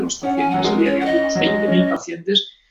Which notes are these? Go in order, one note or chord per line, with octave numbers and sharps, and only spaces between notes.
C#4 F#5
G#5
F#3 F#5
G#3 A#4
A#4
C#4 C#5
F#5
D#5
F#3
G#3
C#4